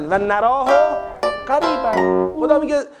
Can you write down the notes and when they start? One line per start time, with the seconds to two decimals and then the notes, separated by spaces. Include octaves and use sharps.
0.66 E4 G4 F5
1.23 D5
1.62 F3 E4 C5
1.93 F#2 A#5 B5
2.35 D#4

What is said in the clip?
و نراه قریبا خدا میگه